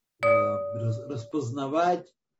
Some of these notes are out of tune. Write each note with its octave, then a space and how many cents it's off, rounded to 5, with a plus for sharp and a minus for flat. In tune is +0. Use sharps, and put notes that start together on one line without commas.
D5 -30 D#6 +5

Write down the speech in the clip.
э, распознавать